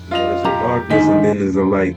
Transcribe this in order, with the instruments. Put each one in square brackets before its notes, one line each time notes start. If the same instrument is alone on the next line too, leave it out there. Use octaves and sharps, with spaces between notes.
[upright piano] F4 D#5 F7
[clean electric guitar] B1 A#5 [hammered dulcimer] G4
[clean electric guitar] D#2 D3 D#3 [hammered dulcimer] G#3 [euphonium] D#4 [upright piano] B6